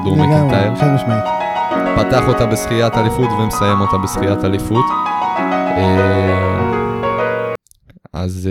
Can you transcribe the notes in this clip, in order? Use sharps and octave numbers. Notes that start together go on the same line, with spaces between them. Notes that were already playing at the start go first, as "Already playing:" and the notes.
Already playing: C#3 G#3 G#5 B5
F#5 A#5
F#3 C#4 E4 E5 G#5
D#5 F#5
D#5 F#5
F#5 A#5
E5 G#5
F#5 A#5
F#3 A#3 C#4 E4 D#5 F#5
C#5 E5
F#4
G#4
D#5 F#5
B2 F#3 A#3 F#5 A#5
G#5 B5
B5 D#6
C#6 E6
A#5 C#6
F#3 B3 D#4
A#5 C#6
B5 D#6
G#5 B5
F#5 A#5
F#3 C#4 E4 E5 G#5
D#5 F#5
E5 G#5
F#5 A#5
B4 D#5
F#4
C#5 E5
A#4 C#5
A#2 F#3 A#3 F#4 A#4
G#4
A#4 C#5
B4 D#5